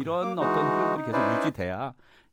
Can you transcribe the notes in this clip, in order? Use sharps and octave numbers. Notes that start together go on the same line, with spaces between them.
A#3 D6
E3 G#3 D#4 F#4
D#4
C#4 D#4 E4 B4 C5 D5